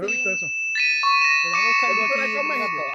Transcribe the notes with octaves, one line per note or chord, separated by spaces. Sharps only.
E7
A6 B6 D#7
C#6
A#6 E7
D6 C#7 D#7